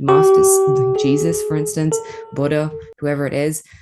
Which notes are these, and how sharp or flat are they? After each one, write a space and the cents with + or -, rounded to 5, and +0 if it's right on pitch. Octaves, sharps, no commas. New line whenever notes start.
G4 -30
G#4 +30
A4 +40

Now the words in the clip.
masters, like Jesus, for instance, Buddha, whoever it is,